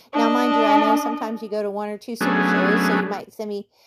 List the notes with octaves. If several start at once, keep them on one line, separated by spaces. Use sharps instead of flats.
D4 D#5
F#3 A3 B3 C#4 D4 G#4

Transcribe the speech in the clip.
Now, mind you, I know sometimes you go to one or two super shows, so you might send me